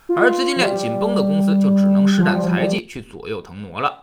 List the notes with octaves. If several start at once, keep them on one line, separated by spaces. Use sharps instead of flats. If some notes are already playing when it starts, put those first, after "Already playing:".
F4
F3
G3
F3
G3
F3
G3